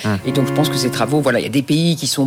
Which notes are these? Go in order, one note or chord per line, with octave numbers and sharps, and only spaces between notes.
C#3 F4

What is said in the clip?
Hum. Et donc je pense que ces travaux, voilà, il y a des pays qui sont